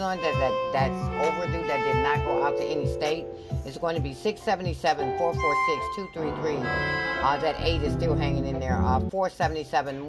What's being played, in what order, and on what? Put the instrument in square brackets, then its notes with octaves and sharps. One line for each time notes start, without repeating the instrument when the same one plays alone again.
[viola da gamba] C5
F#3
A4
A4
[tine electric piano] F4 A4 B4 C#5
[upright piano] G4 G5
[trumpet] C6
[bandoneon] D2 G2 D#3 [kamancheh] B3 A#4
[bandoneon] F2 D3 F#3 [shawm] E4 [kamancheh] C5 F#5
[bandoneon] C#4
[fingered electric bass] E1
D#1 C3 E3
F2 F#3 A3